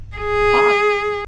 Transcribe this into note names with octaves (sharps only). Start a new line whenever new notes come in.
G#4